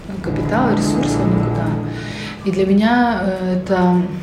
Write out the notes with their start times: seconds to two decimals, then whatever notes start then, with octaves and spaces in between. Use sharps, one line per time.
0.21 A#1 A#2 D3 E3 G#3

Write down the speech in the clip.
капитала, ресурса никуда. И для меня э, это